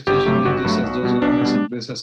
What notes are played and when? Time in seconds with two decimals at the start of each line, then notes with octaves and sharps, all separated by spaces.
0.07 G1 G4
0.26 G2 F#3 A3
0.45 G1 F#4
0.65 G2 F#3 A3
0.84 B1
1.03 B2 G3
1.22 B1 D4
1.41 B2 G3